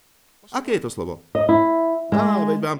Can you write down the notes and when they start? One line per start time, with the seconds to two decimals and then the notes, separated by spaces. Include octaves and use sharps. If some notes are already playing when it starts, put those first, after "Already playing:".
1.35 D#5
1.49 E4
2.12 G#3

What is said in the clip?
Aké je to slovo? Á, veď vám